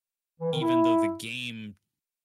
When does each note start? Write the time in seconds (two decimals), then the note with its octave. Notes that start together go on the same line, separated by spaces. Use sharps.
0.40 E3
0.51 D#3
0.61 E4